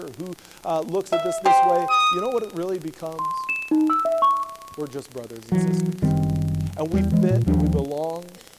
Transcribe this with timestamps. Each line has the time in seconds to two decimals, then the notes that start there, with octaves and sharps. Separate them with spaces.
1.12 E5
1.45 G4 C5
1.89 D#6
3.19 C6
3.49 E7
3.71 D#4
3.90 E6
4.05 E5
4.22 C#6
5.52 E3 F#3
6.02 F#1 D#3 G3 C4
6.93 E2 G3
7.12 E3 G#3
7.30 A#2
7.46 D#2 F3 G3 D4